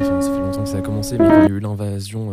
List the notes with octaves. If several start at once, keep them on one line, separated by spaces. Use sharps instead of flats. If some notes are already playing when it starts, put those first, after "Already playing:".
Already playing: C#4
E4
D#4